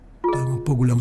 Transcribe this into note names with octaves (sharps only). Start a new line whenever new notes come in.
F4 G#4 D#5